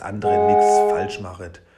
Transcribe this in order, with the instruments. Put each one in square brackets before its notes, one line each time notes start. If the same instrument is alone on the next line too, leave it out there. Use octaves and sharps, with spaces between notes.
[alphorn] G#3 [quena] F#5